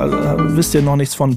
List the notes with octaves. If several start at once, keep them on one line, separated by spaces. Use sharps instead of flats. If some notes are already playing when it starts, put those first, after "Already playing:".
Already playing: G#2
G#3 D4
B3
D4